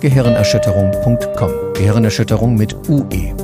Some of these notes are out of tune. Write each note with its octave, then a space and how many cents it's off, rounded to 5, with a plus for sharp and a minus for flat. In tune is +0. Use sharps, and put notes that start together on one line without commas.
D#5 -45
A#4 +20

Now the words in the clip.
gehirnerschütterung.com. Gehirnerschütterung mit UE.